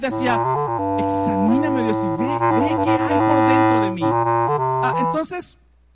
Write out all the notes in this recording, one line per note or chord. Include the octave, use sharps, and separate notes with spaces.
A2
A#2
C3
D3
A#2
G2
A2
A2
A#2
A#2
A2
G2
A2
G2
A2
A2
G2
A2
A2
A#2
A#2
D3
C3
E3